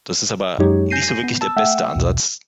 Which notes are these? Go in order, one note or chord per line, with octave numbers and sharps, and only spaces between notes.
F#2 F#3 G#3 D#4 G4 C#5
G#5 G6 A#6 C7 D#7
B3
A5 E6
A3 E5 F#5 G5 E6
B1 E2 B2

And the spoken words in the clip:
Das ist aber nicht so wirklich der beste Ansatz.